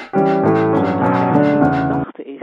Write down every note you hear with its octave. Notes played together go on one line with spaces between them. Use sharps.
E3 G3 C#4 G4
A2 E3 A3 E4 G4
G2 F#3 C#4
B2 F#3 C#4
D3 A3 D4
E2 C#3 E3